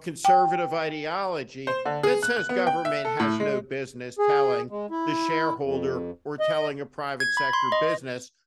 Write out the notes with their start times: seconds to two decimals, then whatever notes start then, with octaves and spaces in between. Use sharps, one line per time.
0.25 G5
1.67 C5
1.85 D3
2.03 G#4
2.23 F#6
2.37 F#6
2.49 B3
2.67 G5
2.85 E5
3.05 A4
3.20 A2
3.40 G#3
4.19 G#4
4.70 G#3
4.90 E4
5.62 F2
6.40 D#5
7.20 G#6
7.37 B5
7.53 C6
7.72 D#5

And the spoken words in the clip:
conservative ideology that says government has no business telling the shareholder or telling a private sector business